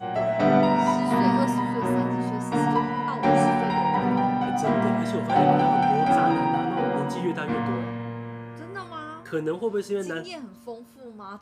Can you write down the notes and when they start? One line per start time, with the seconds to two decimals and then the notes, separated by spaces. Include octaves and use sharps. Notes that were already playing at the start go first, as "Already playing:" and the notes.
Already playing: A#2 F#3 A#3 F#5 G5
0.16 E5
0.39 D3 G3 B3 E5
0.63 A#5
0.87 B5
1.10 B2 G3 A#3 A#5
1.34 A#5
1.58 B5
1.81 B2 F#3 A#3
2.52 D3 A#3 A#5
2.75 B5
3.23 D3 F#3 A#3 G5
3.47 G5
3.70 A#5
3.94 B2 G3 B3 B5
4.17 G5
4.41 F#5
4.64 A#2 G3 A#3 E5
5.30 G5
5.35 D3 F#3 B3 F#5
5.59 G5
5.82 G5
6.06 C#3 E3 B3 G5
6.30 A#5
6.54 F#5
6.77 C#3 F#3 A#3 B4
7.48 A#2 A#3